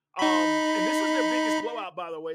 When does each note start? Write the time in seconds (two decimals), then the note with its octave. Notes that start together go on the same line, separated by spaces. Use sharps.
0.19 D#4 B5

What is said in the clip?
Um, and this is their biggest blowout, by the way.